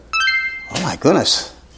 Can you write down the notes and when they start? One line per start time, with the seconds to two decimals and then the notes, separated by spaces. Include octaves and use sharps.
0.13 E6
0.20 G6
0.27 C7